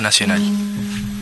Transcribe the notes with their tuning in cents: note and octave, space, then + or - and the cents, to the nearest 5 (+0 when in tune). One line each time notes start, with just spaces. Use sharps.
G#3 -30